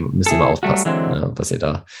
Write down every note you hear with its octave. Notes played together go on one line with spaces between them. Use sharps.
E4 G#4 A4
F#3 G3 A3 F#4
D3 E3 F#3 G#3 B3 C4